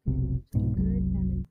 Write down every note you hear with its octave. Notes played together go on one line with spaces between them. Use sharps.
F1 B1 C3
C2 G#2 B2
F#1 C2 F#3